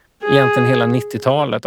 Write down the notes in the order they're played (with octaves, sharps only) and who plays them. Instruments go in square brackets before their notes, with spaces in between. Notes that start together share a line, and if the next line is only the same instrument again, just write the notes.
[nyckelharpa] G#4